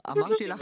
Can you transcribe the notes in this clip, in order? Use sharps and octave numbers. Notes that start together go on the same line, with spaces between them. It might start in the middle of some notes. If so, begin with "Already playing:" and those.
G#4
A4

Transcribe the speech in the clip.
אמרתי לך.